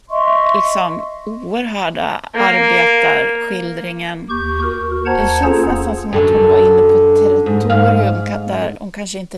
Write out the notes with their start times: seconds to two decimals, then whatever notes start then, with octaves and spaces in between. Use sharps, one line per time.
0.10 D#5 E5 C6 C#6
2.35 A#3
4.30 D#2 G4 C#6 G6
4.62 F#4 A#4
5.06 D#2 C5 F#5 A5 A#5 G#6
5.44 A#3 C#4 F4 G#4 A4 C5
6.13 F#2 D3
7.46 G#2
7.70 G#2 F5